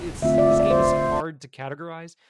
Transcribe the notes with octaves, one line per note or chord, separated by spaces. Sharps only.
D3 A3 C4 F4 E5
D5
D5
C5